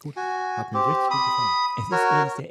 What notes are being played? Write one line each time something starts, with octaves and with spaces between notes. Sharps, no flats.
F#4 G#5
C4 G4
B5 D#6
F#4 A#4 C#5